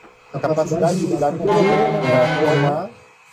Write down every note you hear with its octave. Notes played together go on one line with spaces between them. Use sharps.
E3 D5
D3 D#3 C4
D#2
D#3 C4 D#4
D#3 B3 C#4
A3 G#4 B4